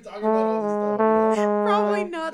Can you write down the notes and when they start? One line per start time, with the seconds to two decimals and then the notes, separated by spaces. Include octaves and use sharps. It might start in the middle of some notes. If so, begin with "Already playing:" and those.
0.24 A3
0.61 G#3
0.99 A3
1.36 G#3